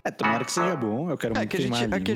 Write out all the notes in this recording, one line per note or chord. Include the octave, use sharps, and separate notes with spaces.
C#3 E3 B3 F#4 C#5
D2 D3 F#3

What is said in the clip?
É, tomara que seja bom, eu quero É muito que, a gente, é que a